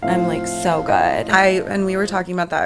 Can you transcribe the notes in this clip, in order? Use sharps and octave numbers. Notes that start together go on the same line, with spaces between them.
A2 F3 C4 F5
D#5